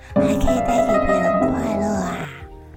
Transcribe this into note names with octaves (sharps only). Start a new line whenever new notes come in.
G1 F2 C#3 D5
E5
F5
F5
E5
E5
D#5
D#5
E5
D#5
F1 E2 C3 D#3 E5
F5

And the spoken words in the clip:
还可以带给别人快乐啊！”